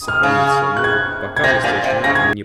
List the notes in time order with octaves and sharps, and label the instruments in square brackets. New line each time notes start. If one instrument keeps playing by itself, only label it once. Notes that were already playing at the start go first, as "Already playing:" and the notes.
Already playing: [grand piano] D#6
F6
[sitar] C#3
[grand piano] F#6
G#6
G#6
[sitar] C3 [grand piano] A#6
[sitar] A#2
C3
[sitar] C#3 [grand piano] A#6
[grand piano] G#6